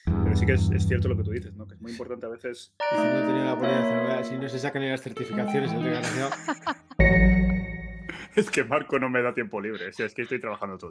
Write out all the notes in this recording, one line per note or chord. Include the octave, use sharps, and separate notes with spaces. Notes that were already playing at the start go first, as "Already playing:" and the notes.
E2 G2
D5 A#5 F#6 D7
A3 D#4
A#3 F4 C#5 E5
A4
G#3
G5
E3
D#4
A1 F#3 A#6 C#7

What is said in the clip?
Pero sí que es, es cierto lo que tú dices, ¿no? Que es muy importante a veces. Dice, no tenía la oportunidad de hacer nada. Si no se sacan ni las certificaciones, el desgraciado. Es que Marco no me da tiempo libre, o sea, es que estoy trabajando todo